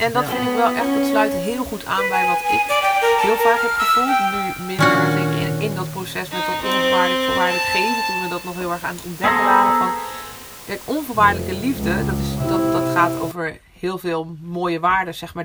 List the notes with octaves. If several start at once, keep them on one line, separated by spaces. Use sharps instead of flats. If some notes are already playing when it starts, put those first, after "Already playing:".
B3
C#4
B4
G#5
G#5
D5
G5
A#4
A5
A#4
F6
E6
G5
A#2 D#3 C#4 D4 F#4
D#4
C4
A5
B3 G#4 A4 C5 A#5
F1
C#2
C3 E4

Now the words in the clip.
en dat Ja. vind ik wel echt, dat sluit heel goed aan bij wat ik heel vaak heb gevoeld. Nu minder, maar zeker in, in dat proces met dat onvoorwaardelijk, voorwaardelijk geven. Toen we dat nog heel erg aan het ontdekken waren van... Kijk, onvoorwaardelijke liefde, dat, is, dat, dat gaat over heel veel mooie waarden, zeg maar,